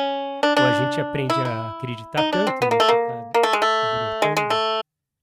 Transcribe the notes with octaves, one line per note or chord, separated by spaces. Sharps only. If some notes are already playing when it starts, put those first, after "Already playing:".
Already playing: C#4
D4
D4
E4
E4
D#4
D4
C4
B3
A#3
A3
A#3
A#3
A3
G#3
A3
G#3
G#3
A3